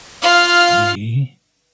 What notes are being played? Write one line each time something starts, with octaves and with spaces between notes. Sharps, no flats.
F4 F5